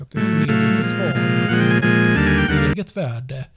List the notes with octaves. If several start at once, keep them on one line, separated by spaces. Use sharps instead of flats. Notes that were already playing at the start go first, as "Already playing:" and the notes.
A2 F#3 A3
A2 F#3 A3 F5
A#2 F3 G#3
A#2 F3 G#3
A#2 F3 G#3 F#5
G5
G#5
A#2 F3 G#3 G#5
D#2 D3 G3 A#3 A5
G#5
G5
D#2 D3 G3 A#3 F#5
F5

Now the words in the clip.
Att det är ett Mm, medvetet mm. val och att det har ett eget värde.